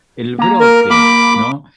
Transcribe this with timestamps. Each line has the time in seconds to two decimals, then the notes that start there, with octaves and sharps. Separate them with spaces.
0.38 A#3 A#5
0.60 A#4
0.90 A#3 B5 D6